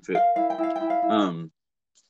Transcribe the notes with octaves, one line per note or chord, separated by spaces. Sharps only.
A#4 F5
E4 F5
G5
E4
F5
G5
E4
F5
E4